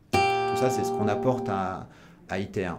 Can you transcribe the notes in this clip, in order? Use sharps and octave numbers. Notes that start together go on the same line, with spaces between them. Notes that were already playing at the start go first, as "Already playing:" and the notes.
A#2 G4